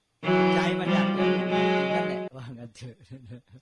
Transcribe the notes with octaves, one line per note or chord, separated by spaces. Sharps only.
E3 F#3
F3 G3
F#3 G#3
F#3 G#3